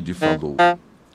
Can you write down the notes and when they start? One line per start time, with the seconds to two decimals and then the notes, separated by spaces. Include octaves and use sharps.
0.22 D#3
0.59 F3